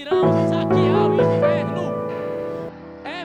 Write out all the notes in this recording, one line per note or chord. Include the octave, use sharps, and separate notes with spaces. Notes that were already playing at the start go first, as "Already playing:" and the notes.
F#4
A2 E3 E4
A2 E3 F#4
G#4
A2 E3 B4
D5